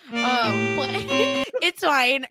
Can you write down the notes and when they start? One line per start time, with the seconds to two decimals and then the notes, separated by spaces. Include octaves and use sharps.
0.11 A#3 D5
0.42 A2 G4
1.08 C4 C#5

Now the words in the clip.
Um, but it's fine.